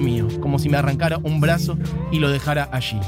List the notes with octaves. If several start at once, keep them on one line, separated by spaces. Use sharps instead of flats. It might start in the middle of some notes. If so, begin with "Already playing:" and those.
Already playing: F2 D#3 F4
F2 D#3
D#2 D3 F3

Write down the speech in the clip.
mío, como si me arrancara un brazo y lo dejara allí.